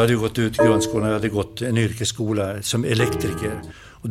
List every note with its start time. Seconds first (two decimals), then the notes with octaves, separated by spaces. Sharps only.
0.59 E4 A4 D5
2.99 F1 E2 D#3 E3 E4 G4 G#4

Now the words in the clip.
hade jag gått ut grundskolan, jag hade gått en yrkesskola som elektriker. Och